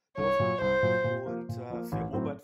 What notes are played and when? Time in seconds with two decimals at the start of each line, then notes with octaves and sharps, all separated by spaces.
0.17 C2 C#5
0.39 A#2 F#3
0.61 C2 C5
0.83 A#2 F#3
1.04 A#2
1.26 F3 A#3
1.49 A#2
1.70 F3 A#3
1.92 A1
2.13 A2 F#3 C4